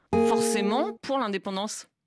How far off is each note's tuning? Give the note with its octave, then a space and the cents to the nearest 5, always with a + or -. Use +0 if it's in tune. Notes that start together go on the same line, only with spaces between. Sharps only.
A#3 -20 G#4 +0